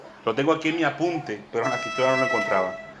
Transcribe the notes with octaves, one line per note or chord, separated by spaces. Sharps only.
E5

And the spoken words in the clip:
Lo tengo aquí en mi apunte, pero en la escritura no lo encontraba.